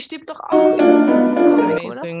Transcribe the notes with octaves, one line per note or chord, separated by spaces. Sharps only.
D#4 F#4
D4 F4
B3 D#4
D4 F4
A#4